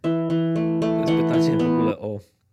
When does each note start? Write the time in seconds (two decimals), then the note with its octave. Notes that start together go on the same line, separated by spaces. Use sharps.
0.04 E3 E5
0.30 E3
0.56 A3
0.82 A3
1.08 E3 F#5
1.33 E3
1.59 B3